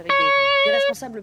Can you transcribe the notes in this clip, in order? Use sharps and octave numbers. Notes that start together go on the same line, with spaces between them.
C#5